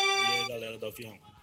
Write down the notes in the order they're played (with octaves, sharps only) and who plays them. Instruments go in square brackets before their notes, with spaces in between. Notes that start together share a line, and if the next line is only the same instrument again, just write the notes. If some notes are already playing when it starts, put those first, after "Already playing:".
Already playing: [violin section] G4 D6